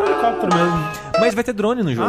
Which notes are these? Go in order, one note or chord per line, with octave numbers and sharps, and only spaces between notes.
D3
G#3
E5